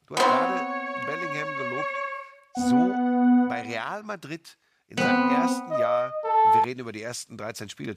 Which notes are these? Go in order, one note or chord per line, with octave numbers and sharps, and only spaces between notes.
B3 C4 C#5
B3 F#5
B3 C4
D#5
A4